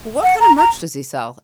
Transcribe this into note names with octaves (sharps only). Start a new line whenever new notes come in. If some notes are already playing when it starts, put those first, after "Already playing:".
F#5
A#5
A#5